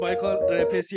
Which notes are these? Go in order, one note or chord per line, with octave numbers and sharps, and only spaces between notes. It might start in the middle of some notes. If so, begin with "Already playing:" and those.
Already playing: A#4
F5
D#5
C#5
A#4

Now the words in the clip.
Baykal RP'si